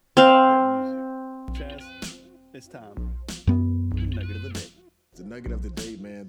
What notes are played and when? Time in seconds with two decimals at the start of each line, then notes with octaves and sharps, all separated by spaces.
0.17 C4 F5
3.47 F#2 B3